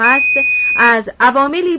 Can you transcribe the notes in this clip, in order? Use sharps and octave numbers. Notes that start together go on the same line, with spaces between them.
D#7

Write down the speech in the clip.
است از عواملی